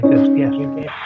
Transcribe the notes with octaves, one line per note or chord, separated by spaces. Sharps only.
C#4 D#4